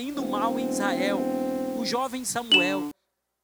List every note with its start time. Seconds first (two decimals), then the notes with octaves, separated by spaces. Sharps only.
0.16 E1 C4
2.52 D3 E7 F#7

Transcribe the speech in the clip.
indo mal em Israel, o jovem Samuel.